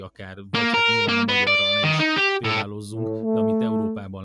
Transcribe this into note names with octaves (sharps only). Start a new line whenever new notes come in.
A#3
A#4
A#3
B3
D5
D#3
D#4
G4
A2
A2
A3